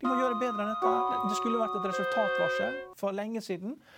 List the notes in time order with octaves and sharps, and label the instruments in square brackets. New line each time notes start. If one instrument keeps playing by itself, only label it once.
[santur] F4 [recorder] D#6
[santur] F#4 C#5 B5
[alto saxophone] C5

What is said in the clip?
De må gjøre bedre enn dette. her. Det skulle vært et resultatvarsel for lenge siden.